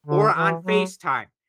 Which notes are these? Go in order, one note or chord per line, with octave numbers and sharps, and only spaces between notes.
D3
E3
F#3